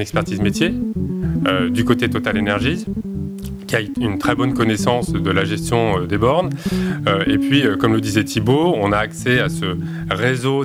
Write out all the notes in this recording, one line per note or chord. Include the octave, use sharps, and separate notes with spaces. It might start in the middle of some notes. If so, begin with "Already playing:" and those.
E1 E3
F#3
D2 D3 G3
A3
F#1 B3
A3
E2 C#3 F#3
F#3
D2 E3
B3
C#4
C#3
B3
F#1
F#2 C#3
E1 A3
A3
C#4
E2 C#3 B3
A3
E1 G3
A3
G3
E2 D3
C#2
C#3
C#4
E1 B3
D4
D2 C#3 D4
C#4
G1 B3
G3
A3
G2 D3 G3
E3
F#3
B1 E3
A2
E1
E2 C#3
C#2
C#3
G3
B1 F#3
D3
A2
E3
B1 C#4
B2
F#1
E2
D3
D2 E3
D3
B1
A2
D3
F#1 E3
F#2 D3
G1